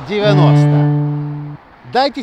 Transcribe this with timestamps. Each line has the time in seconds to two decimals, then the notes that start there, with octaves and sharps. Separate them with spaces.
0.23 D3